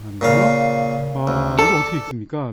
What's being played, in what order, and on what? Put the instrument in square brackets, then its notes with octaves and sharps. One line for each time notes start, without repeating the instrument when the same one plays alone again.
[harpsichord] A#2 C#3 F5
D2
[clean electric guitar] A4 [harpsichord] D5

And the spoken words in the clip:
같네요. 어, 이거 어떻게 읽습니까?